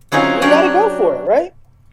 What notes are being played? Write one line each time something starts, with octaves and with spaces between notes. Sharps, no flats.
F#3 C4 C#4 D#4 F4
F#3 C#4 D4 F#4 G4